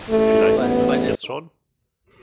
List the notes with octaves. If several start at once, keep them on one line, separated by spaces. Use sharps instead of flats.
A1 G#2 E3 A3
B3